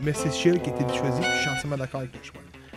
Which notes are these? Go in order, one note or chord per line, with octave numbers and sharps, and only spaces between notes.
A3 C4
B2
C4
F#5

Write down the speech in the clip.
Mais c'est She-Hulk qui a été choisi, puis je suis entièrement d'accord avec le choix.